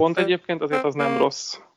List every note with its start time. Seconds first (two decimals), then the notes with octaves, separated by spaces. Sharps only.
0.17 G3
0.72 C4
0.99 A#3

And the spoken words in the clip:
pont egyébként, azért az nem rossz